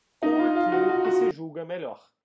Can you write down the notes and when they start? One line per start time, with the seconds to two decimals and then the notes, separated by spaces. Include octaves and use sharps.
0.22 D#4
0.39 F4
0.55 F4
0.72 F#4
0.89 F#4
1.04 F#4